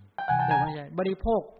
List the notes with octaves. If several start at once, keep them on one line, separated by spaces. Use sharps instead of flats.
G5
D2 C3 E3 F#5 G#5
G5 A5
G#5 A#5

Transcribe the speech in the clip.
เดี๋ยวไม่ใช่บริโภค